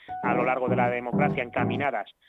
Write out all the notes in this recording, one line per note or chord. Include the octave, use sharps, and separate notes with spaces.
F#5
C2 C3 D#3 G3 F#5
B1 B2 G3
G1 G2 E3 G3
A1 A2 E3 G3